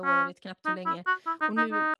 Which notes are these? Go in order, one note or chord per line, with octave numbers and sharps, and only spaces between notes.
C#4
D#4
E4
F#4
E4
D#4
D#4
D#4